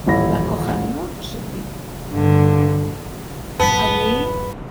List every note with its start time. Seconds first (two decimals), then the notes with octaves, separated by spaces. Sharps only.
0.07 D#1 A1 E4 A#6
2.12 G2 D3
3.59 D1 F#2 B3 A5 B6